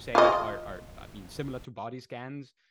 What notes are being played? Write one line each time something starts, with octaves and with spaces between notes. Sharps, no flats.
F4 D#5